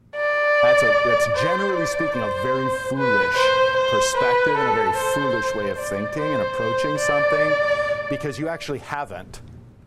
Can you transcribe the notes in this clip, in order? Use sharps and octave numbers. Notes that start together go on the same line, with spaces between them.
D5
C5
D5
C5
B4
C5
C5
B4
A4
C5
D5
C5
C5
D5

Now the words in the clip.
That's, a, that's generally speaking a very foolish perspective and a very foolish way of thinking and approaching something because you actually haven't.